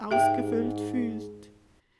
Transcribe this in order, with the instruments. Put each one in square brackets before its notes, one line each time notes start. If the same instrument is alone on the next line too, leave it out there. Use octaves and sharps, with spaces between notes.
[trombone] G#2 [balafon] G4 E5 G5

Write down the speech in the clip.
ausgefüllt fühlt.